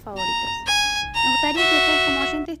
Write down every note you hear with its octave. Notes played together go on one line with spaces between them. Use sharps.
A#5
G#5
A#5
F#4 E5